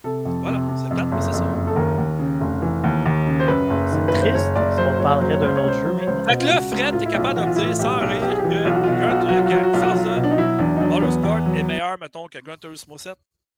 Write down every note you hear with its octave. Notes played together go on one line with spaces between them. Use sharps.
C3 A4
F2
C3
C3
F2
F#1
F2
F#1
A4
D#2 A#4
D#2
C#3
F1
E3
D#2
D#2
C#3
C5
F#2 B4
F#1
D#3
F#1 B4
C5
F#1 C#5
F#1 D5
F#3 C5
F#1 C#5
F#3 C5
C#5
C#2 C5
C#5
C#2 C5
F#3
C#5
C#2 C5
B2
F4
C#2 F#4
C#2
A2 F4
E4
B1 F4
E3 F#4
F4
A2 E4
F4
B1 G4
B1
B1 G4
G#4
G4
E3
B1 F4
F#4
B2 F4
F#4
F4
B1 F#4
F4
F#3 F#4
F4
F#4
F#3 F4
F#4
B1 F4
F#4
F#3 F4
B2
D4
D#4
F#3 E4
E2 D4
D#4
F#3 D4
E2 B3
E2
F#3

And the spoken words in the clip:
Voilà, c'est plate, mais c'est ça. Bon, c'est triste. Est-ce qu'on parlerait d'un autre jeu maintenant? Fait que là, Fred, tu es capable de me dire sans rire que, euh, que Forza Motorsport est meilleur, mettons, que Gran Turismo 7?